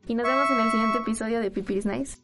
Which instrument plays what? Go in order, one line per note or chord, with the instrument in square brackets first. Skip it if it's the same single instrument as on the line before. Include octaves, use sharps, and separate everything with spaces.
[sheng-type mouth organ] E5 C#6